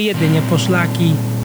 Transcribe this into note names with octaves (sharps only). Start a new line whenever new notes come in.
A#2 G3 C4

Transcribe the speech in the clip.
jedynie poszlaki.